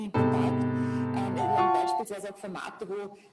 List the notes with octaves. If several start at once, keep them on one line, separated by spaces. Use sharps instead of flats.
G#2 C3 B3 A4
F5 F#5 A5
F4 F#4 C#6